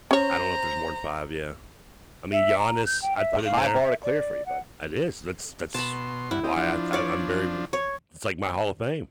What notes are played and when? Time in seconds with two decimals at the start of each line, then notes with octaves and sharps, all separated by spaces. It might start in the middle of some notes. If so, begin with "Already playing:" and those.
0.11 C#4 C5 C#5 A#5
2.32 E5
2.59 A#5
2.86 G6
3.02 G5
3.17 E5
3.45 F5
3.67 A#5
3.83 E5
4.03 D5
4.46 F#5
5.74 B2 A5 B5 C6
6.31 G2 E4 F#5
6.44 C4 G4 D#6
6.56 F3 D4
6.93 C#5 D5
7.73 C#5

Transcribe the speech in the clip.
I don't know if there's more than five. Yeah, I mean Giannis, I'd It's a put in high there. bar to clear for you, bud. It is. That's that's why I, I I'm very. It's like my Hall of Fame.